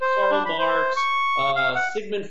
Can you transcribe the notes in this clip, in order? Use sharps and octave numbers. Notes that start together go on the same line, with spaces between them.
C5
D4
B5
C5
C#6
F5
F#5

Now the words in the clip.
Karl Marx, uh, Sigmund